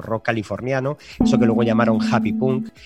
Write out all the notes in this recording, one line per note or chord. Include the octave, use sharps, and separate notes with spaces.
A3 B3